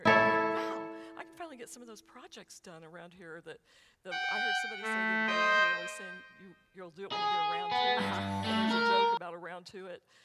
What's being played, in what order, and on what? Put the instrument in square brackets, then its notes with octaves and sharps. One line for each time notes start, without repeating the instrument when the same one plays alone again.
[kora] E4 A4 C#5
[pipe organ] F#5 G5
A3
C5 D#5 G5
[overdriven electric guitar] G#4
B3
G2
A3
A#4